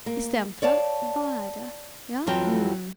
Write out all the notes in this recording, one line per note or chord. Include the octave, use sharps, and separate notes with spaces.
A#3
C#5 D5 F5 A5
F2 E3 F#3 F4 G5